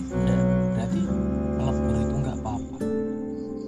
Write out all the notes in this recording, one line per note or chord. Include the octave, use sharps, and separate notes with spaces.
B1 F#3
D2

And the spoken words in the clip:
Enggak berarti melebur itu enggak apa-apa.